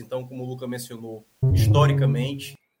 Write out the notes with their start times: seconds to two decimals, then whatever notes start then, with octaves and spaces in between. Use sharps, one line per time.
1.42 C3
1.51 F#2
1.59 A2
1.67 G#2
1.75 C#3